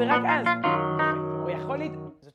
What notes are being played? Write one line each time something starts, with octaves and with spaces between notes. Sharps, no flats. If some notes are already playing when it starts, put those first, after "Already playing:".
Already playing: A#2 F3
B3
F4
F4
F#2 D#3 F#3 F4
D#4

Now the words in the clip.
ורק אז הוא בוכה. כלומר, יכול להיות, זאת